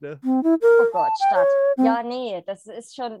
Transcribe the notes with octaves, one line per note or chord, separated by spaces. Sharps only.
C4
E4
A#4
A5
G5
C#5
C4